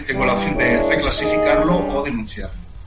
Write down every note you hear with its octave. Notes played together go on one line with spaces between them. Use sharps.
G2 E3 G3
G#3 A#3 D4 E4 C#5
D#2 D#4 G#4 D#5
G3 G#3 C#4 D4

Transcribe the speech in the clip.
Tengo la opción de reclasificarlo o denunciarlo.